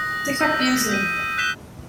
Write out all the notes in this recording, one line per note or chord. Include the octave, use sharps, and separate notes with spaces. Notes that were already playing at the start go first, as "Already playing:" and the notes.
Already playing: D#6 F#6 A#6
E6 G6 B6
G6 B6 D#7
F#6 B6 E7 G7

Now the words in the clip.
Deja pienso.